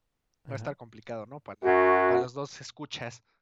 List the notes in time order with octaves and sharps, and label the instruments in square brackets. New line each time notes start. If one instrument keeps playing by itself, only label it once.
[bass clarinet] F#2 [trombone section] F#4